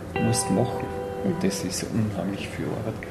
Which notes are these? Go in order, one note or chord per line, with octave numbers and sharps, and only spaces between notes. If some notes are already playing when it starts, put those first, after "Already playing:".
G4 B4